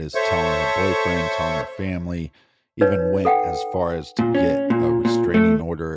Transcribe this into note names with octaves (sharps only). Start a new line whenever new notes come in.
A4 C5 C#5 E5 C#6
D#4 B4 C#5
A4 F#5 G5
A#2
C#4
A#2
A#2
A3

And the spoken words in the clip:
is telling her boyfriend, telling her family, even went as far as to get a restraining order